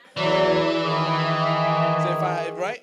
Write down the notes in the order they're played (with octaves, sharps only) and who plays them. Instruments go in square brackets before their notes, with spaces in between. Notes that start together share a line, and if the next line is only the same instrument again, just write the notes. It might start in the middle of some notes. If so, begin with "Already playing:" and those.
[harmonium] E2 F#3 D5 [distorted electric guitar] E3
[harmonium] D#3 G#4